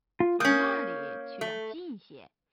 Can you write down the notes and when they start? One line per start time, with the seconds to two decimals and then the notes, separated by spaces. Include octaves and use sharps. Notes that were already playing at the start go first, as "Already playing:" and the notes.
0.20 F4
0.40 A#3 C#4 D#6 G6
1.41 A3